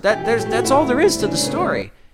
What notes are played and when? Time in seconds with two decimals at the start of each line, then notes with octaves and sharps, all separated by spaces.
0.09 E3 G4
0.25 A2 A4
0.38 G4
0.46 A3
0.52 F#4
0.64 D2 E4
0.82 G3
1.02 D2
1.19 C#3 D4
1.37 D2
1.42 A3
1.47 B3
1.55 G3